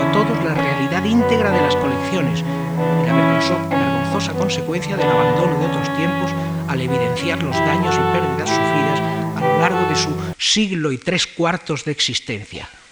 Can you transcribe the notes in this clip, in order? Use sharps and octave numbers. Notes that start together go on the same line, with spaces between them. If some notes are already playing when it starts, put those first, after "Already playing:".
Already playing: E2 D3 C#4 E4
C#4
F#2 D3
B3
B3 D4
C#4
E2 C#3 E3
C#4
B3 D4
C#4 E4
G2 E3
C#4
B3
E2 D3
B3 D4
C#4
F#2 E3
B3
F#2 E3 C#4
E4 G4
F#4 A4
A2 E3 E4 G4
G4 B4
F#2 E3 F#4 A4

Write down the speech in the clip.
a todos la realidad íntegra de las colecciones, y la vergonzosa consecuencia del abandono de otros tiempos al evidenciar los daños y pérdidas sufridas a lo largo de su siglo y tres cuartos de existencia,